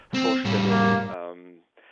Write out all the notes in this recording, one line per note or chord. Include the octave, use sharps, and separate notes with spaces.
C4
A2 G3
A#3